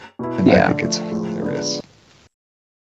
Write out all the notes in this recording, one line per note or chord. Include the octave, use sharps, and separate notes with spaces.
B2 B3 E4
D3 A3 D4 A4
F3 A3 D4
A2 F3 G#3
D3 G#3 B3 D4 F4